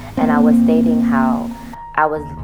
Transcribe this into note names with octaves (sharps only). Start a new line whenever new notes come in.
A#3 C4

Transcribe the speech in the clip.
And I was stating how I was